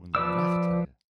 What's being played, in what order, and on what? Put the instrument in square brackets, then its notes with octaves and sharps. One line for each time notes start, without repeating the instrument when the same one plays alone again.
[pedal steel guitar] F3 B4 D5 E6